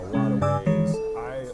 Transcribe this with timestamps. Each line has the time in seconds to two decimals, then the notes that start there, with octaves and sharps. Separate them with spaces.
0.13 C3 G#3 C#4
0.41 G2 C#3 D5 G#5 D6 E6
0.66 D#3 E3 G#3 C#5
0.94 A4